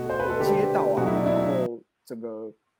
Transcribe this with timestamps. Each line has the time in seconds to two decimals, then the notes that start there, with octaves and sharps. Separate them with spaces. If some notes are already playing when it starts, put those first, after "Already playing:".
Already playing: B2 A3 F#4
0.10 C5
0.20 B4
0.30 A4
0.40 D3 A3 G4
0.97 B2 F#3 A3 F#4
1.07 E4
1.16 D4
1.26 E4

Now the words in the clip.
对街道啊，然后整个